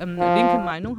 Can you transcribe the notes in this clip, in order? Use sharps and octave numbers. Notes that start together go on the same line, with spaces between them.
F3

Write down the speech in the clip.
ähm, linke Meinung